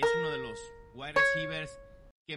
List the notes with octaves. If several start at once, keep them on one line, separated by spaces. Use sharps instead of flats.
A#4
C#5